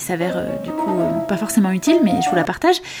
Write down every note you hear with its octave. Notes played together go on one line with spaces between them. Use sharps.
C#4
C4 D#5
C#4
D#4
E4 A#5
D#4 A5
F4 E5
E4
D#4 E5
F5
F#5
D4 F5